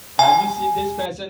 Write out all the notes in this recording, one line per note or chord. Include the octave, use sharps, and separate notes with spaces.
G#5